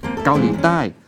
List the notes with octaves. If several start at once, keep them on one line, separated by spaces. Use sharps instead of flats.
F3 A#3 C4
A4 E5
A#2 E3 G#3 C4 G#4 C5
D#3 C#4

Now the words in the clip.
เกาหลีใต้